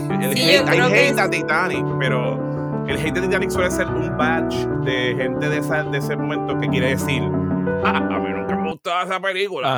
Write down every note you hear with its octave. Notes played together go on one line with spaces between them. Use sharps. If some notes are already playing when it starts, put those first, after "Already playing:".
Already playing: D3 E4
G3
C4
E4
D3
B4
F#3
A3
E4
B4
F#3
D3
D3
A3
C4
D3
D3
A3
C2
C3
F#3
A3
C2
E4
B2
F#3
B3
E4
B2
D3
D3
F#3
C4
D3
D3
G4
D3
A3
D4
G4
D3
F#2
F#2
D3
F#3
F#2
F#2
B4
G3
D4
G4
B4
G3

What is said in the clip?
el Sí, hate, hay hate a Titanic, pero el hate de Titanic suele ser un badge de gente de, esa, de ese momento que quiere decir, ah, a mí nunca me gustaba esa película.